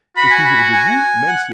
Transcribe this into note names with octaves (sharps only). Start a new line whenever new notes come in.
F#4 B5
G#5
B5
G#5
G#5
F#5